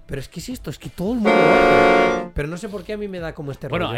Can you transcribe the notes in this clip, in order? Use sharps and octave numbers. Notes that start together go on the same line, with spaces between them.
D3 F3 F#3 A#3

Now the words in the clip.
Pero es que es esto, es que todo el mundo lo hace. Pero no sé por qué a mí me da como este Bueno, rollo.